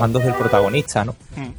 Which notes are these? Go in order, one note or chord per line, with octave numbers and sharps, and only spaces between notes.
D#5
B3
G4
B4